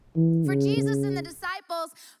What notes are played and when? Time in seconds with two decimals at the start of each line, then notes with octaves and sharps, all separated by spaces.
0.16 E3
0.47 C#3
0.77 C#3